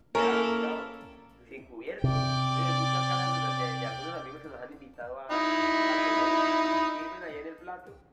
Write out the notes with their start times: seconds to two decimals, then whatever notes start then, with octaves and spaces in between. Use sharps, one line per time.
0.15 A#3 C#4 E4 A4 A#4
2.04 C3 D5 G5
5.31 D#4 E4 B5